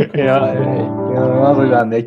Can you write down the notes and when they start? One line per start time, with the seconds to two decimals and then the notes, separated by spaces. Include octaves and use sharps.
0.21 G3
0.41 A2
0.59 D4
0.79 A2
0.98 G3
1.17 A2
1.36 D4
1.55 A2